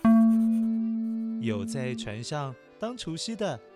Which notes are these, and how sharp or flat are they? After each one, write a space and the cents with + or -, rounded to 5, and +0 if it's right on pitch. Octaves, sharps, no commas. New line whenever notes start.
A3 +40